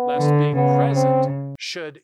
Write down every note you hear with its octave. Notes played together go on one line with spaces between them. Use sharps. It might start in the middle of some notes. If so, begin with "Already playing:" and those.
Already playing: B3
D3
C#3 B3
C4